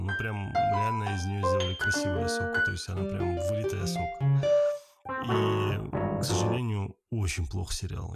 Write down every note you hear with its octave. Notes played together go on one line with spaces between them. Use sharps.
G6
F5
B5
G5
C5
G7
F#6
D4
A#3
F#6
G3
F4
D5
G4
F3
F5
C#3
D5
C4 G5
D#3 F#3 G#3 A3 B3 F#4
G#1 E2 G2 C#5 E5 A#5
F2 A#2 F#3 D5 A5